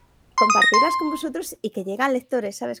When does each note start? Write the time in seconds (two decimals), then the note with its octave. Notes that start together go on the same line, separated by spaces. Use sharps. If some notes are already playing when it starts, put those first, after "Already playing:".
0.38 C6
0.50 D#6
0.62 A#6
0.74 C6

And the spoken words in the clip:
compartirlas con vosotros y que llegan lectores, ¿sabes?